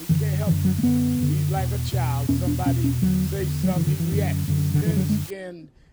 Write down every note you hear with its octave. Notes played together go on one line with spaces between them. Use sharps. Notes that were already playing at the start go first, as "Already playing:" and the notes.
F#2 D3 E3
F#2 D3 E3
F#3
A3
F#2 D3 B3
F#2 D3
E2 B2
E2 B2
E2 B2 C#4
D4
E2 B2 C#4
C#4
E2 D3 F#3
E2 D3
F#3
F#2 D3 E3
D3
E3
F#2 D3
F#2 D3
D3
F#2 D3 E3
F#3
G#3